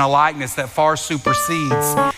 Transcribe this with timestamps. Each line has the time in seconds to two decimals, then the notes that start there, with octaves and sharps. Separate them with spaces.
1.26 D5
1.71 D3
1.97 C#4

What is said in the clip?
a likeness that far supersedes